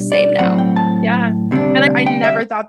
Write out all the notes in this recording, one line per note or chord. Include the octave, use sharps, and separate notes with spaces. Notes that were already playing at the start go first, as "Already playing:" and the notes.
Already playing: B2 G3 D4
D5
A2 F#3 C4 F#5
G5
A5
D2 C3 G3 D4
G5
E5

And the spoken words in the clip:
same now. Yeah. And I, I never thought